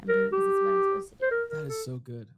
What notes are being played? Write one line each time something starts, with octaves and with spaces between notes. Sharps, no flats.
A#4
G4
C5
A#4
A#4
A4